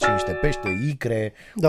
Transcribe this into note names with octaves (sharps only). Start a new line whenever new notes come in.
F#4 D5 G#5 E6 A6
D7